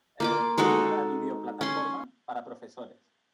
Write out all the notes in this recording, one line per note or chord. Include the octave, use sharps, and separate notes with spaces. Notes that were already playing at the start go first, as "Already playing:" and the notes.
A#3 F4 D6
G#3 D#4 F#4 A4
C#4 C6